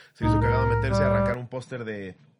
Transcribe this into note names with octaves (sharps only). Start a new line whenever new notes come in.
C2 A2 D#4
A#4
G3